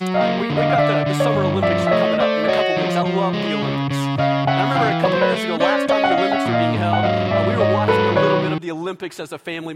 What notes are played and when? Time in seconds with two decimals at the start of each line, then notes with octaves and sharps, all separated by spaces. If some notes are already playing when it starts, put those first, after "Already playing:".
Already playing: F#3
0.14 D#5 F5
0.21 A#3
0.50 D3
0.57 D#5 F5
0.70 F5
0.78 D3 D5 E5
1.06 D3
1.20 C#5 D#5
1.34 G2
1.63 F3 D5 E5
1.87 E5
1.91 A3 C#5 D#5
2.13 D#5
2.20 A3 C5 D5
2.43 D5
2.48 F#4 C#5 D#5
2.77 F3
3.05 F3
3.33 G#3
3.62 C#3
3.90 C#3
4.18 C#3 D#5 F5
4.47 C#3 E5 F#5
4.75 E3 F5 G5
5.03 F#3 C#5
5.13 C5
5.21 B4 C#5
5.32 A3
5.60 C#4 C5 D5
5.89 C#4 C#5 D#5
6.04 F#5
6.10 D#5 F5
6.18 C#4
6.32 E5 F#5
6.46 A#2
6.53 D#5 F5
6.75 G#2
6.93 F#5
7.03 F#3 D#5 F5
7.31 G#2 D5 E5
7.60 G#2 C#5 D#5
7.88 F#3 A4 B4
8.16 D#3 B4 C#5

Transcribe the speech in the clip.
Uh, we, we got the, the Summer Olympics are coming up in a couple weeks. I love the Olympics. And I remember a couple years ago, last time the Olympics were being held, uh, we were watching a little bit of the Olympics as a family.